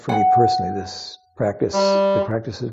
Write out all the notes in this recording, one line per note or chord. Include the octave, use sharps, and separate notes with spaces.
F#5
G3